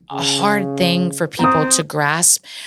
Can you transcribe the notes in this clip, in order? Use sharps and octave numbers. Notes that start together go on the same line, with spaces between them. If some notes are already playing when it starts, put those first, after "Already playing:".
C#3
C4 A#5 D#6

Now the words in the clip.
a hard thing for people to grasp